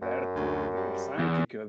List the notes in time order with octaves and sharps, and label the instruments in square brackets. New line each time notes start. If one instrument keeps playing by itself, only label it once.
[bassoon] F#2
[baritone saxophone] D2
G3
[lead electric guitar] E2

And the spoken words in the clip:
vertę ir, ir santykio